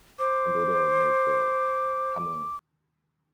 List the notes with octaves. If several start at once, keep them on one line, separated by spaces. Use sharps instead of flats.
C5 D6